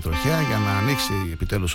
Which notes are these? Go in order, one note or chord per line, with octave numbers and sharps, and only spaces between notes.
C4 A5 D6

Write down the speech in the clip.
τροχιά για να ανοίξει επιτέλους